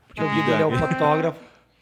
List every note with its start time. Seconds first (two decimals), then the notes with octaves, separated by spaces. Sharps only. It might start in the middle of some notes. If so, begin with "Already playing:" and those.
0.18 G#3
0.71 C4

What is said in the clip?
Porque o, o Guido, Guido é o fotógrafo,